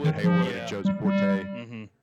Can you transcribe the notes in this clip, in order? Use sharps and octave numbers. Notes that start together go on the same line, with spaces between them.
D#3
F3
G3
G3